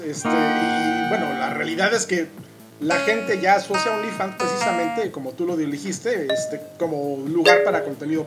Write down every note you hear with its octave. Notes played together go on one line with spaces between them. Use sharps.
A#3 D#4 F4 F#5 G5
C#4
D#4
B3
A#3
D#5
G#4 D5 G#6 A#6 C7